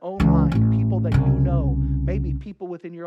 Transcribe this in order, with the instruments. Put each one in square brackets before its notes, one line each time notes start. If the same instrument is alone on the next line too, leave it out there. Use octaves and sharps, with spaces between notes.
[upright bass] C#2 E3
A1 A2
C2 C#3